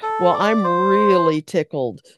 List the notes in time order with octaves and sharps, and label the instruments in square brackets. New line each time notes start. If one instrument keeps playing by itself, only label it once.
[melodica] A4
D5
C5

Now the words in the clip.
Well, I'm really tickled